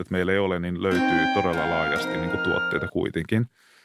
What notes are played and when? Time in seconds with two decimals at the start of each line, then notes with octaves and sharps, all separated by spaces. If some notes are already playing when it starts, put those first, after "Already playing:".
0.91 C4 D#4 C#5 G5
1.53 D2 F5 F#5
1.96 F2 D#4 A#4
2.29 F6